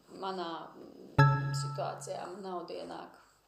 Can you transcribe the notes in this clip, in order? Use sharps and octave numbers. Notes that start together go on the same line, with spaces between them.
C#3 A5 E6 G#6